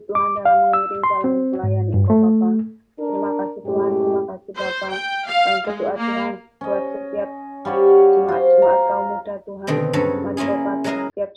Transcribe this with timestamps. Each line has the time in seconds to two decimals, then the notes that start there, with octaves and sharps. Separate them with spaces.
0.15 D6
0.45 F5
0.73 E6
1.04 C6
1.24 C4
1.63 G#2
1.94 G2
2.10 A3
2.99 D4 A#4
3.65 F#2 A2 G#3 G4
4.56 C5
4.90 G5
5.26 F5
5.66 G#3
5.97 A#3
6.61 C#4 D#5
7.65 G3 F4 F#4 C#5
8.28 F4 C5
8.62 A#5
9.67 B2 D3 D#3 C4
9.93 G2 C#3 F#3 A4 C#5
10.37 A#3 C#4 E4 F4 G#4
10.84 F#3 G#3 E4 A#4 D#5 F5